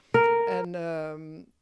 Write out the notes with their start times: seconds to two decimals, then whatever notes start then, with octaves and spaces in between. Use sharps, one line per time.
0.14 A#4